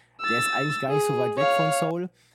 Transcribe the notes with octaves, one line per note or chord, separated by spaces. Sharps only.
E6 A6
G#4
C#5 F5